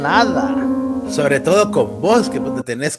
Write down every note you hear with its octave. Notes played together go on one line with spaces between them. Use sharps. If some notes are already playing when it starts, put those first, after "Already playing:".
Already playing: A#3 C#4
C4
C#4
C4
A#3
G#3
G#3
G#3
A#3
C4
A#3
C4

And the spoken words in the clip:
nada sobre todo con vos, que pues, tenés